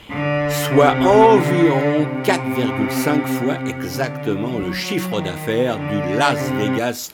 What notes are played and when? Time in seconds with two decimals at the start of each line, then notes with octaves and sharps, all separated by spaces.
0.10 D3
0.72 C3
1.36 D3
1.98 C3
3.87 D3
4.49 F#3
4.81 F#3
5.14 D#3
5.76 D3
6.39 C3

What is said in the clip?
soit environ 4,5 fois exactement le chiffre d'affaires du Las Vegas